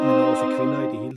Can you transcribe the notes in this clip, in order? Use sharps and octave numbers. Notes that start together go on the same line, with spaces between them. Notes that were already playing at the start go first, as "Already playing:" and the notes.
Already playing: C4 D#4 C5